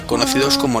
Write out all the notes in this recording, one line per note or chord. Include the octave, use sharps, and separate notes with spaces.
D4
C#4
C4
C#4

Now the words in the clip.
conocidos como